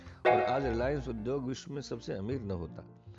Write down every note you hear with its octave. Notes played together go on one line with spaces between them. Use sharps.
F#4 B4 D#5 F5 F#5 G#5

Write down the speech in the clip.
और आज रिलायंस उद्योग विश्व में सबसे अमीर न होता।